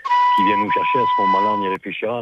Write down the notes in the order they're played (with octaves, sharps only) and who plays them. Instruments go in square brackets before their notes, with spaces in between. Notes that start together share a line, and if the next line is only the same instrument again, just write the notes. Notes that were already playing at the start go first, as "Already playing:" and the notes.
[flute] C#6
B5
B5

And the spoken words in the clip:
qui vient nous chercher, à ce moment-là, on y réfléchira.